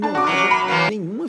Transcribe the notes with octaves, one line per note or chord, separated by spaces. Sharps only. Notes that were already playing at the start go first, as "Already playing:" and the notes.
D4 A5
F#4 D6
F#2 B2 F#3
B5
E3 F#3 A#3